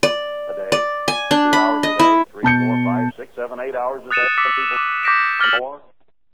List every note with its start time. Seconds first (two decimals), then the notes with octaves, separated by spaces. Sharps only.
0.03 D5
0.72 D5
1.08 G#5
1.31 D4
1.53 B5
1.83 D#5
1.99 E4
2.43 B2 A5 G6 C#7
4.10 D#6 F#6 A6 C#7 D#7 E7
4.38 D6 E6 B6 C#7
4.74 D6 E7
5.03 D6 G6 A#6 B6 D7 E7
5.40 D6 F6 A6 A#6 F#7